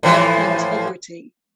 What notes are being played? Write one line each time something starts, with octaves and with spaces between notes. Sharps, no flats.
A2 E3 F3